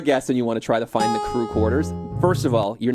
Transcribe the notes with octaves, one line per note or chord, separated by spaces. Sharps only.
G#4
F2
A1 C#3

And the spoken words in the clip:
guest and you want to try to find the crew quarters, first of all, you're